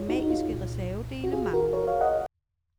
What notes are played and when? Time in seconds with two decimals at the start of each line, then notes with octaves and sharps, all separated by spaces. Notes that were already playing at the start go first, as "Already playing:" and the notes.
Already playing: F2 F4 G#4 C#5
0.09 D#4 F#4
0.20 D#4
0.30 F4
0.50 C2 A#2
1.24 F#4
1.33 F4 G#4
1.54 F#4 A#4
1.73 A#4 C#5
1.87 C#5 F5
2.01 D#5 F#5